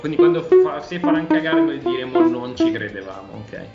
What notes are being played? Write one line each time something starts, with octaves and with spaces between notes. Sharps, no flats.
F4
F#4
D4
D#4
D#4
E4
F4
F4
E4
E4